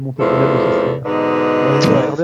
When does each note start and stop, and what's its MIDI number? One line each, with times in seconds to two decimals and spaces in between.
0.19 0.92 40
0.19 0.92 44
0.19 0.92 48
0.19 0.92 53
0.19 0.92 69
1.05 2.09 44
1.05 2.09 47
1.05 2.09 50
1.05 2.09 63
1.05 2.09 71
1.05 2.09 75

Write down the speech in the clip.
montée finale de Sestrière. ouais c'est Il a ça tardé